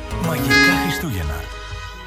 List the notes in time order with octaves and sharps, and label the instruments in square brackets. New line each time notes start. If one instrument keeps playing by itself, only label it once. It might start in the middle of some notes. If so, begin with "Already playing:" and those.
[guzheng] A2
B2
C#3
[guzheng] D3 [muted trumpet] G#4
[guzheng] G#3
F#3